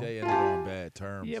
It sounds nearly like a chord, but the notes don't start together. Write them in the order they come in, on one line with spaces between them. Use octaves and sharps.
F4 A5 G#5 G4